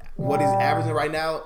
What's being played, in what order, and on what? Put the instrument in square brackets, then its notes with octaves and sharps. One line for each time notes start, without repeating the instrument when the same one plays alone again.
[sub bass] A#2 [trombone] G3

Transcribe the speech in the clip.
what he's averaging right now.